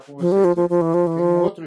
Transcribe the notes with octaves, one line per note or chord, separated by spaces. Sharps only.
F3
G3
F3
F3
F3
E3
F3
E3
F3